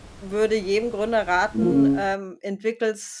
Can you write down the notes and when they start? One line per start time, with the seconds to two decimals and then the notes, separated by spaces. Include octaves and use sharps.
1.54 A2
1.61 F3
1.69 C#3